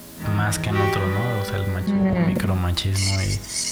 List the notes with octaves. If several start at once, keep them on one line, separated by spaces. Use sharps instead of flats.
E2 D#3
F#4 G4
G3 B4
F#3